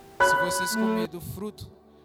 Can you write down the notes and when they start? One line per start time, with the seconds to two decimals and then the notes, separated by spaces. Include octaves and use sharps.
0.20 C#5 B5 F#6
0.73 A3